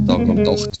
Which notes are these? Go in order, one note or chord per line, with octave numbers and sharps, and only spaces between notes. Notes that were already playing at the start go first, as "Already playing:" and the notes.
Already playing: E2 C3 G#3
B3
A#3
A3
G#3